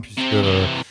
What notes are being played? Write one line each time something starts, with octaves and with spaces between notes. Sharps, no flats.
C3 C4
C3 E3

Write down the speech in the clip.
puisque euh,